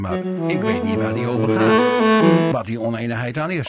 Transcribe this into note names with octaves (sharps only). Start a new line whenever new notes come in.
F#3
F#3
E3
F#3
A3
B3
A3
A2
B2
A2
A2
A2
A3
B3
A3
E3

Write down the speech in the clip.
Maar ik weet niet waar die over gaat. Mhm. Wat die oneenigheid aan is.